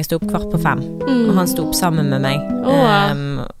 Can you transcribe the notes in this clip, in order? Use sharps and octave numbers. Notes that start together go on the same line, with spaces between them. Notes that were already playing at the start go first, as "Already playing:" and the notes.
G#3
E3
B4
C4
C4
D#4
G3
E5
B3
B4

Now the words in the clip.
Jeg sto opp kvart på fem. Mm. Og han sto opp sammen med meg em,